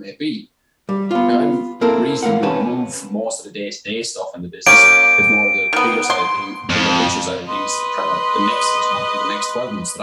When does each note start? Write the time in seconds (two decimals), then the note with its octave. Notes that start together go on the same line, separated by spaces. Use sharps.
0.89 G3
1.11 B3 F4
1.81 A#3 C4 E4 A4 A#4
2.23 E3 A#4 F5 F#5
2.42 C2 C3 C#4 B4 A5
4.66 A#3 C#4 G4 D7
5.73 D#3 B3
6.10 C6
6.69 F2
7.47 B4 D#5 C6